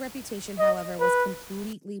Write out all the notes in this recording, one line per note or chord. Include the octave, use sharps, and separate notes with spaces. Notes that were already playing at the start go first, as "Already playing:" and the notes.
D#5
B4